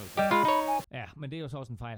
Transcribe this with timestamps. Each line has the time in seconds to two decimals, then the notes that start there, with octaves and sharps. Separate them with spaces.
0.17 G3 G4 D#5
0.31 G#3 F4 F5 B5
0.45 D#4 C#5
0.68 G#5